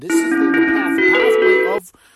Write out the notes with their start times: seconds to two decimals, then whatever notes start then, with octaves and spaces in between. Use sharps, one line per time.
0.10 E4
0.32 C#4
0.54 E4
0.67 C#4
0.77 E4
0.98 F#4
1.15 B4
1.20 A4
1.42 F#4